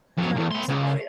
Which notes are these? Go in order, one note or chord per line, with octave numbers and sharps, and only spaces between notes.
F2 F#3
B1 E2
B3 C6
C#2